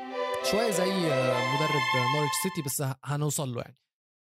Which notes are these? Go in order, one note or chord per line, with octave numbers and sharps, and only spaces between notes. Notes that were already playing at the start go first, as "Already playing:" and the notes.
Already playing: C4 G4
B4 D5
B3 E4 G4 C5 E5
B4 D5
C5 E5
A5 C6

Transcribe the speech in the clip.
شوية زي آه، مدرب نورويتش سيتي بس هنوصل له يعني.